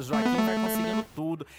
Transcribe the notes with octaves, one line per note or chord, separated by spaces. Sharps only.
A3
B3
A3